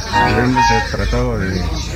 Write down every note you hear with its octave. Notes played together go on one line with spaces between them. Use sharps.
B3 D#4 F#4 G#5 A#5
G#5 A#5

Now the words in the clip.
hemos tratado de